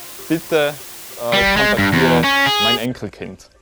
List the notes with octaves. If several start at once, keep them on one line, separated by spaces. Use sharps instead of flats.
G3
G#3
G2
E2
C#4
G#4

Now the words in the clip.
bitte äh, kontaktiere mein Enkelkind.